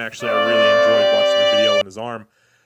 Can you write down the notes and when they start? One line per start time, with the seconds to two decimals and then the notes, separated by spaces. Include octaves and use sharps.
0.22 A3 C4 F4 D5
0.92 C4 G4